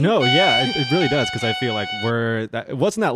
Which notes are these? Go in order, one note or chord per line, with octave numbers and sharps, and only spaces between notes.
F#5
G5
F#5
F#5